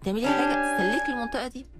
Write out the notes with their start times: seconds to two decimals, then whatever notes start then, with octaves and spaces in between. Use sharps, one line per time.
0.24 C#4 D4 G4 G#5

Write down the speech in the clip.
تعملي حاجة تسلكي المنطقة دي.